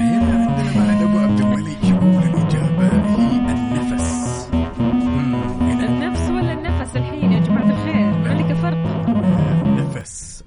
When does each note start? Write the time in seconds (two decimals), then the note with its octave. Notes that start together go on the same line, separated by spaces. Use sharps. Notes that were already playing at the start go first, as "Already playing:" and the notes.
Already playing: A#3
0.21 E2
0.48 C#3
0.75 G#2 G#3
1.29 G#2
1.83 G#2 F#3
2.01 F#3
2.19 E3
2.37 G#2 E3
2.50 D#3
2.64 E3
2.77 F#3
2.91 E2 G#3
3.04 G#3
3.17 B2 A#3
3.31 B3
3.44 E2
3.71 B2
3.99 E2
4.25 B2
4.52 E2 B3
4.79 B2 A#3
4.93 B3
5.06 E2
5.33 B2
5.60 E2 B3
5.87 B2
6.14 E2
6.41 B2
6.68 E2
6.96 B2
7.22 G#2 F#3
7.35 E3
7.49 G#3
7.58 A#3
7.62 G#3
7.76 G#2
7.94 G#3
8.12 E3
8.29 G#2
8.84 G#2
9.07 A#3
9.15 G#3
9.23 F#3
9.30 E3
9.38 F#2 D#3
9.52 E3
9.65 C#3 G#3